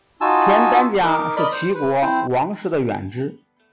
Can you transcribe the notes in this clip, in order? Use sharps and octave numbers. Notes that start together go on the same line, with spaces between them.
D#4 F4 F#4 G#5 A5 E6
D#4 A#4 D6
A#4 D5 D#5 B5
C5
B4
C4 E4 C5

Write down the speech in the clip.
田丹家是齐国王室的远支。